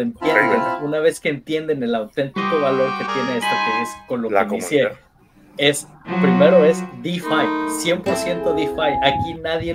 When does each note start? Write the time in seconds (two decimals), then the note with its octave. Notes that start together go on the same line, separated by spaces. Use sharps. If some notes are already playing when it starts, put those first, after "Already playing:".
0.22 C4 E4 F4 A5 B5 F6
2.36 G3 F#4 G4 B4 C5 D#5 D6
3.08 G#4 A#4 D5
3.42 D#4 C5 G#5 B5
6.06 F3 F#3 F#4
7.22 A3 D#4 A#4 B5 C6
8.06 C4 E4 A4
8.39 G#4
8.81 G#5